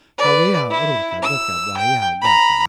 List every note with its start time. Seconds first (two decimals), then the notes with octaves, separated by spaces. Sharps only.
0.18 B4 D5
0.70 E4
1.22 E6
1.77 G5
2.22 A#5 B5